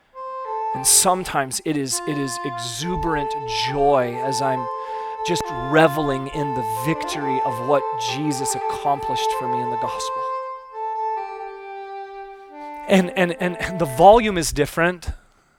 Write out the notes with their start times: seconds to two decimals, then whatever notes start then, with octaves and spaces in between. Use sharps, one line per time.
0.15 C5
0.45 A4
0.74 G4
1.92 F4
2.80 A4
3.09 A4
3.39 A4
3.68 G4
4.12 A4
4.56 C5
4.85 A4
5.15 A4
5.44 F4
6.32 A4
6.76 C5
6.95 D4
7.04 F4
7.12 G4
7.20 A4
7.49 C5
7.79 A4
8.08 G4
8.19 A4
8.29 G4
8.39 A4
8.50 G4
8.61 A4
8.71 G4
8.96 A4
9.18 A4
9.33 C5
9.41 A4
9.62 A4
9.85 C5
10.72 A4
10.95 A4
11.16 G4
11.39 G4
12.49 D4
12.89 A3
12.94 C4
13.38 A3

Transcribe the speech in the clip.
And sometimes it is, it is exuberant joy as I'm just reveling in the victory of what Jesus accomplished for me in the gospel. And, and, and the volume is different,